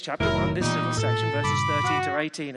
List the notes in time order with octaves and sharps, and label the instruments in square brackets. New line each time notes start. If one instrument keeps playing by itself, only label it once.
[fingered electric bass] F1 [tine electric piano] A2 D#3 F#3 [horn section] E4 A#4
[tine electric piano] A#2 [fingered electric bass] E3 B3 [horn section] G3 D#4
[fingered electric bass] A2 [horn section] A4
[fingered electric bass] G2 C#3 [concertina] B5 D6
[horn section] F#4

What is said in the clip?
chapter 1, this little section, verses 13 to 18,